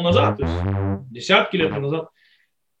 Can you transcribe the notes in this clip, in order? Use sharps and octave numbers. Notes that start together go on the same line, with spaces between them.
G2
G#2
E2
F2
G2
G2
G#2